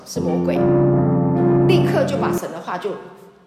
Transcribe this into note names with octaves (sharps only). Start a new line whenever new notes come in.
F2
C#3 G3 D4 F4
F2
C#3 G3 D4 F4
G2
F3 A3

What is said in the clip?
是魔鬼，立刻就把神的话就